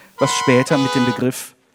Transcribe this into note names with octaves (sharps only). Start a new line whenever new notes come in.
A#4 F#5 B5 C6
B3 G#4 B4